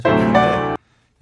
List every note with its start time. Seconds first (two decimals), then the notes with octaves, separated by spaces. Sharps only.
0.05 D2 C3 F#3 A3 E4 C5 E5
0.34 D5 F#5